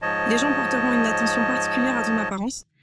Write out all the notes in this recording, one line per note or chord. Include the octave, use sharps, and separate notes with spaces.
G#2 F3 C#5 D#5 A5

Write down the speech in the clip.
Les gens porteront une attention particulière à ton apparence.